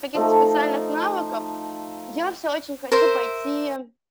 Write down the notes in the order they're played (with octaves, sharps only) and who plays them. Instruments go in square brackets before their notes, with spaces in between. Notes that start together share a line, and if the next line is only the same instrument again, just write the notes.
[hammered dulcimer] F3 A3 D#4
[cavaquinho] A#4 C5 E5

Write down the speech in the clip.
каких-то специальных навыков, я все очень хочу пойти...